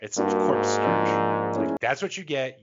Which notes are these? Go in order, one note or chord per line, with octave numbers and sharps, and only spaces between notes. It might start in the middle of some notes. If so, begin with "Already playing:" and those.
G2 A#3 D4 F#4
G#2
F3 A#3 D4
A3 C#4 E4 G#4 C#5